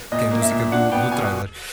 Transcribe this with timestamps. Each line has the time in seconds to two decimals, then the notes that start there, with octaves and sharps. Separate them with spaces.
0.12 A#2 D#5
0.31 A#3
0.42 E5
0.51 A#2
0.71 D4 F#5
0.92 B3 G5
1.12 B2 G#5